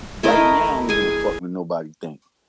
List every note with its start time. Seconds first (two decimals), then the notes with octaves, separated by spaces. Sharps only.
0.23 A3 E4 A#4 D#5
0.89 G#4 G#5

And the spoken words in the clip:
right now I don't give a fuck what nobody think.